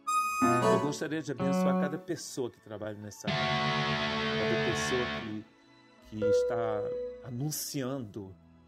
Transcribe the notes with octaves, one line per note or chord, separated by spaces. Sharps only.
D#6
B2 F4
F#3 A3 B4 C#5
F#3
A3 F#4
B4